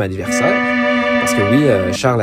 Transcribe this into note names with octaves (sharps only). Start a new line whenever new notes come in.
B3 D5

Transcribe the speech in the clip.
anniversaire. Parce que oui, euh, Charles